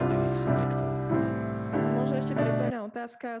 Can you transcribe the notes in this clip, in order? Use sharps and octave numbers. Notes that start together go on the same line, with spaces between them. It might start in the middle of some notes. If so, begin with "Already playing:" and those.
Already playing: C2 C3 G3 D4 F4
C2 C3 G3 D4
A2 E3 G3 C4
D3 A3 E4 G4
B2 A3 D4